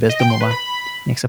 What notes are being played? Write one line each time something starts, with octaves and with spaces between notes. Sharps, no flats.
D#5
G5
C6
B4
B5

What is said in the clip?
bez domova. Nech sa